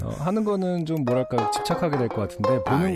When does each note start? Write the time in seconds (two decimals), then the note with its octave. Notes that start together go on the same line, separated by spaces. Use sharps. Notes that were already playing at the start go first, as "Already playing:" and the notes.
1.07 D#5
1.38 G#4
1.56 G#4
1.71 C4
1.93 G3
2.11 F3
2.44 C5
2.67 G#3